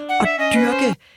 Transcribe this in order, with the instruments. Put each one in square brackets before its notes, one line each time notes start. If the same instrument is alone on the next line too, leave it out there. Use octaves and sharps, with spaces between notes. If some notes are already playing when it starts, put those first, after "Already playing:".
Already playing: [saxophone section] D4
[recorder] F#5
E5
[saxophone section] C#4 [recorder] D#5
[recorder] B4
C5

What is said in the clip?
at dyrke,